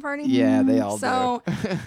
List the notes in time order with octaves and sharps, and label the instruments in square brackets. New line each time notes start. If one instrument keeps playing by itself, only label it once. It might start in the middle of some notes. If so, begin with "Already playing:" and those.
[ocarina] C4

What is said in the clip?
party. yeah, they all So, do.